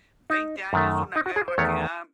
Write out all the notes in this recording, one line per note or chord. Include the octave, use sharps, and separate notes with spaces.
D#4
F#2 D#3 A3
D#4
F#4
G#4
C5
E2 D#3 A3 C#5